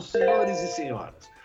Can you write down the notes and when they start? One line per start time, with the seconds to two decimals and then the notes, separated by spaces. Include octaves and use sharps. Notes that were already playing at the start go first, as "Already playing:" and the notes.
0.15 A#4
0.21 C5
0.28 F5